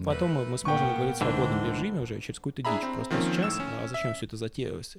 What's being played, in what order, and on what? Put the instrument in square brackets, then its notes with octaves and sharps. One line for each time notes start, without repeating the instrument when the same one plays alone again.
[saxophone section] A3 A#3 B4
[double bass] A#2 A#3 [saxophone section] C#3 G3 B3 [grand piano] G5 C#6
[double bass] D2 [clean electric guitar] G#2 D3 E3 [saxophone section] D4 C5
[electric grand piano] D4 E4 G#4 E5 A#5 B5
C4
D#3 F3 A#3 C4 C#4
A2 E6 E7
C#4
E5